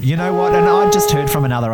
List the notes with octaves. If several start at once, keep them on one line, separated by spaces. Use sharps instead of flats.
G#4